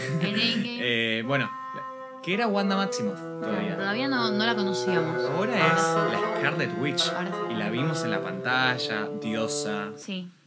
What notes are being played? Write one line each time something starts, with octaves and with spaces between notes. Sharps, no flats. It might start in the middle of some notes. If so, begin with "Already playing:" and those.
Already playing: C3
C4
B3
A3
B3
E3
E3
D3
E3
C3
B2
B2
B2
C3
B2
C3
E3
G#3
F3
G#3
A3
F3
E3
F3
G#3
F3
E3
C3
D3
E3
D3
D3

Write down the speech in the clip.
En Endgame. Eh, bueno, que era Wanda Maximoff todavía. Claro, todavía no, no la conocíamos. Ahora, es sí. la Scarlet Witch. Ahora es y la vimos en la pantalla, diosa, Sí.